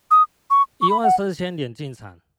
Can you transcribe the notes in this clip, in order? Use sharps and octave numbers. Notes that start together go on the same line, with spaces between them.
D#6
C#6
C#6
B5
F#5